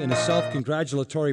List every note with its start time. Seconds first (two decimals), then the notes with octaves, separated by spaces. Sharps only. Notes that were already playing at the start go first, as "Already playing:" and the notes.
Already playing: F3
0.11 A#2 D#5
0.30 D#5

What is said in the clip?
in a self-congratulatory